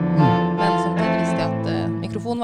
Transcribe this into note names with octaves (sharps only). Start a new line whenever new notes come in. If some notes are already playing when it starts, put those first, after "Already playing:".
Already playing: E2 D3 F3
F4 A4
F2 E3 F4 A4
A3 C4
A2 E3